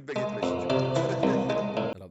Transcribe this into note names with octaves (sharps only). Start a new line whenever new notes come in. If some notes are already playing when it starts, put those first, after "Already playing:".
G#3
F2
C3 D5
E3
C2
G#3
A2